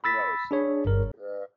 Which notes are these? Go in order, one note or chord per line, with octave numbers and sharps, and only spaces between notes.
B5 E6 A6 B6
D4 G#4 C#5
G1 G2 A#4